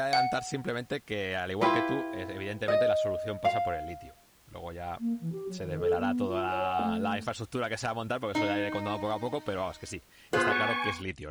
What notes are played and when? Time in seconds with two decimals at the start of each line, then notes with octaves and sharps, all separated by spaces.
0.13 F#5
1.61 E4 F4 G4 B4
2.68 D#5
3.45 F5
5.00 A#3
5.21 E3
5.33 G4
5.49 F#3
5.62 D#3
5.80 A4
5.96 B3
6.27 F4
6.51 C#5
6.64 F#5
6.82 A3
8.35 D#4
10.33 B3 F4 G#4 C5
10.50 G#5 C#6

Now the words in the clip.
a adelantar simplemente que, al igual que tú, evidentemente la solución pasa por el litio. Luego ya se desvelará toda la, infraestructura que se va a montar, porque eso ya iré contando poco a poco, pero vamos, que sí, está claro que es litio,